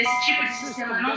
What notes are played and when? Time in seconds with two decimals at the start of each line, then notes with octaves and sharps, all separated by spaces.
0.05 F#5 B5 D#6 C7 D7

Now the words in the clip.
esse tipo de sistema não